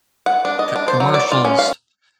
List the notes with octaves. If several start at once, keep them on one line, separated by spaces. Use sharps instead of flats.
F#5
D4
D#5
D4
C5
F#3
D5
F4
C#4
F5